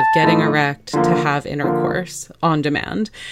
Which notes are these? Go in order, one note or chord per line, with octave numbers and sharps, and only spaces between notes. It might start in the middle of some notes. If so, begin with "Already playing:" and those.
Already playing: A5
A2 F3 A3 D#4
D3 F3 A#3
D3 F3 A#3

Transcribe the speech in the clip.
of getting erect to have intercourse on demand.